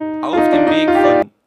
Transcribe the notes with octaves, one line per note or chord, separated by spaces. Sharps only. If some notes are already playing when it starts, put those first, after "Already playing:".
Already playing: D#4
F4
D#4
D4
D#4
F4
G4
D5